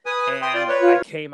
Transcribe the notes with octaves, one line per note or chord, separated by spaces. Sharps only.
B4 G#5 D#6
G5 C6 D#6
F4 D5
B4 C#5
F4